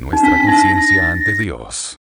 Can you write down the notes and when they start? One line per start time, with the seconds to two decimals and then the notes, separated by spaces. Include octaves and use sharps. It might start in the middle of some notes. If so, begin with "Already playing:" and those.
0.13 D#4
0.23 D4 B6
0.47 D#4 A#6
0.72 A#6
0.96 A6
1.21 A#6